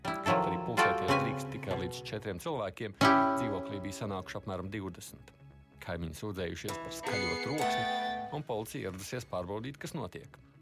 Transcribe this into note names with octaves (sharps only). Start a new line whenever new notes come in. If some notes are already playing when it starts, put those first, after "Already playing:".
G3 E4
D#3 F3 F#3 E4 A4
G3 F4 F#4 A4 D5 G5
C#3 C4 C#4 B4 G#5
B2
C#4 E4 G4
E3
B3 G#4 C7 C#7
A3 B3 F#5 G5 A6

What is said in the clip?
Kaut arī pulcēties drīkst tikai līdz četriem cilvēkiem, dzīvoklī bija sanākuši apmēram 20. Kaimiņi sūdzējušies par skaļo troksni, un policija ieradusies pārbaudīt, kas notiek.